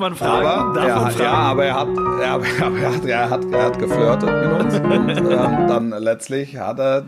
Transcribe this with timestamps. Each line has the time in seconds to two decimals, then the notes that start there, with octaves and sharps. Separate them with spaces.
0.21 B2 D5 F5
0.34 A#4 D5
0.39 F#3
0.45 D5 F5
0.58 B2 B5 D#6
0.77 F#3
0.95 A#2
1.13 F#3
1.32 A#2 A#5 D6
1.51 F#3
1.69 B2
1.87 F#3
1.97 D#6
2.05 B2 A#5 D6
2.24 F#3
2.43 B2
2.60 F#3
2.79 B2
2.98 F#3
3.17 B2
3.35 F#3
3.53 B2 B4 D#5
3.72 F#3
3.90 D3 B4 D#5
4.09 G#3
4.27 D3 A#4 D5
4.46 G#3
4.64 D3
4.83 F3 G#3
5.00 D3
5.19 F3 G#3
5.38 D3
5.45 G#5
5.53 F#5
5.57 F3 G#3 F5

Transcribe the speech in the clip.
man fragen? Aber Darf er, man fragen? Ja, aber er hat, er, aber er hat, er hat, er hat geflirtet mit uns und ähm, dann letztlich hat er,